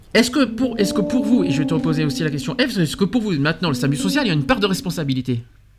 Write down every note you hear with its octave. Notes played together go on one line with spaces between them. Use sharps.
B3
A3
A#3
D4
D4
C#4
C#4
C4
B3
B3
C#4